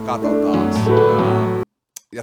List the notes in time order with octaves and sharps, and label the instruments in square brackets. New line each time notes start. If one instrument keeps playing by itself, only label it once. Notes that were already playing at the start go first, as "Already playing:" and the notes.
Already playing: [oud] A2
[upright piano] A3 D4
[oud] F#2 [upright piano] F#3
[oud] A2
[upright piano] A3 F#4 B4
[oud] D3
[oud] A2 [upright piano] F#3